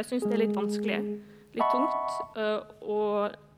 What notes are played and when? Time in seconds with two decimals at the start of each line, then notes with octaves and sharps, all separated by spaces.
0.22 G#3 G#4
1.59 D#5 E5 F#5 A5 B5 C#6